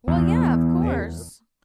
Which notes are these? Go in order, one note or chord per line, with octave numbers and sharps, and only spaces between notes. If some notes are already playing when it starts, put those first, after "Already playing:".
E2